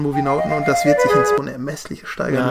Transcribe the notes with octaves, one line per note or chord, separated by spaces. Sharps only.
G5
F5
D#5
F5
F5
F5
D5
B4
G#4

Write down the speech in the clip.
Movienauten und das wird sich ins Unermessliche steigern, Ja.